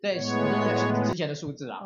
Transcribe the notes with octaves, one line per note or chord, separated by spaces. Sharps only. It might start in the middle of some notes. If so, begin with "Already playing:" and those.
A2 G#3 B3 C#5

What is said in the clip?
对，我说是之之前的数字啊。